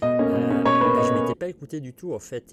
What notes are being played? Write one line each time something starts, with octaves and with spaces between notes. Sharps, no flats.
B2 D#5
A#3 C#4
B2
A#3 C#4
B2 C#5
A#3 C#4 B4
B2 D#5
A#3 C#4